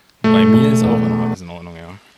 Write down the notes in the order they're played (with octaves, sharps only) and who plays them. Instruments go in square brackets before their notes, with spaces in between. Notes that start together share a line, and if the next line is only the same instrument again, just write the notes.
[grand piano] E1 [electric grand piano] A3
[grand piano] E1
E2